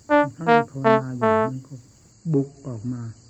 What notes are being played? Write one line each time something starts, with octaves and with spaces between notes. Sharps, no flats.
D4
A#3
A3
A3